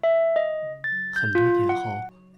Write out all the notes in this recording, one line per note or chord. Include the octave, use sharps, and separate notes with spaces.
E5
D#5
A6
G6
F4
F#5